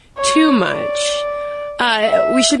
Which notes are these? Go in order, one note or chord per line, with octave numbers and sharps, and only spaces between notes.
C#5
D5
E5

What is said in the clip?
too much, uh, we should